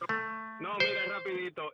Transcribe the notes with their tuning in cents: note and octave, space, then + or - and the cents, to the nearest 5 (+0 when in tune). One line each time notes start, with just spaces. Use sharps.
A3 +10
C5 -5